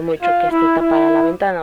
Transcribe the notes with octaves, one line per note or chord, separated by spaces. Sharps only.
F4
E4
E4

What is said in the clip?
mucho que esté tapada la ventana